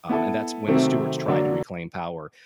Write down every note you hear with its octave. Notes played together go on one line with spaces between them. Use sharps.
B3 E4 A4
C3 D#3 F#3 A3 C4
D3 F#3 A#3 D4